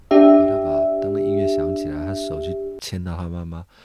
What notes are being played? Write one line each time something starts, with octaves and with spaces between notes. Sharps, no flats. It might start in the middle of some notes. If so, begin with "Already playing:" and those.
D4 G4 E5